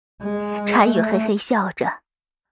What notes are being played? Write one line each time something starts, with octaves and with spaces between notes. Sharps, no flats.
G#3
A3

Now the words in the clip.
柴宇嘿嘿笑着